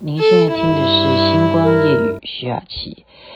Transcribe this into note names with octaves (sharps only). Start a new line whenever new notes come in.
A4
G2 E4
A#4